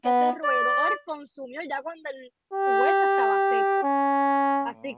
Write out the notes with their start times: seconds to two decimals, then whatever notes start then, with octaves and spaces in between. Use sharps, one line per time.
0.05 B3
0.43 D5
2.53 G4
3.84 C#4